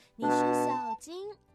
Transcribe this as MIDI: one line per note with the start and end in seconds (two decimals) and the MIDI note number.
0.23 0.72 47
0.23 0.72 62
0.23 0.92 81